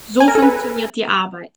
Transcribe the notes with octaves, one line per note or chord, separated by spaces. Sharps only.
G#5
A#4
A4
B4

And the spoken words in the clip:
So funktioniert die Arbeit.